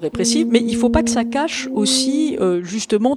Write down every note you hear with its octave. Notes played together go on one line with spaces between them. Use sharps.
A#3
C4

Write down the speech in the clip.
répressive, mais il faut pas que ça cache aussi justement